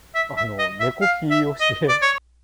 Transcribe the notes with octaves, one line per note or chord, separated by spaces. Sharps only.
E5
E5
D#5
E5
F5
E5
D#5
D5
C#5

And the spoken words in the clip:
あの、メコピーをして